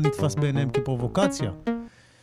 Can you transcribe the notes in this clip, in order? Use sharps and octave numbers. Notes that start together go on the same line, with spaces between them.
G#4
G2
D3
A#2
G#4
A1
C#4
D#3
A#3